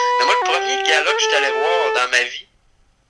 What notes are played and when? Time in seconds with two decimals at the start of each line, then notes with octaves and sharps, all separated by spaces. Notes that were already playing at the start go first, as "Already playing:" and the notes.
Already playing: B4
0.42 F#4
0.52 G4
1.07 A4
1.16 A#4
1.21 A4
1.35 G#4
1.48 A4